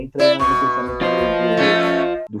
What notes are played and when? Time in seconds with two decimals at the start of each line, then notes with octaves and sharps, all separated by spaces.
0.20 E4 D5
0.40 B2 C#6
1.02 F4 C5 D#5
1.57 A3 C#4